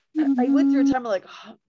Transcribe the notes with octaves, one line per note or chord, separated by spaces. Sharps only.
D#4
C#4
B3
C#4